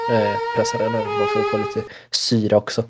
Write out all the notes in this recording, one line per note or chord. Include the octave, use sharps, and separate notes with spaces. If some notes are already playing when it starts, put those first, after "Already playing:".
Already playing: A#4
G#4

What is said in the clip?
Eh, pressar den över bara för att få lite syra också.